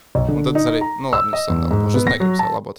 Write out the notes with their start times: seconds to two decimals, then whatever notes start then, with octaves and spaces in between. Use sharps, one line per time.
0.15 B1
0.28 D3
0.55 D#4
0.81 A#5
1.13 E6
1.33 D#5
1.50 E2
1.71 G#2
1.94 B3
2.07 A#6
2.20 F#3
2.39 A5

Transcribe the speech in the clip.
un tad es arī, nu, labi, nu, es nelabošu. Es negribu sev labot.